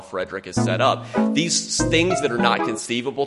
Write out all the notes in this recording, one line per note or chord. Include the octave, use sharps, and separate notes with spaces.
A#2 A3 B3 D#4 F4
A3 C#4 G4 B4 D#5
G1 A#2 E3 D#4 C5
C#3 E5 F5 E6 C#7
D#3 G3 B4 G#5
E4 G#4 C#5 D6 D#6